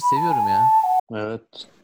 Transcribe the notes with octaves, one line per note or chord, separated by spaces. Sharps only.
B5
A5
G#5
A5
F#5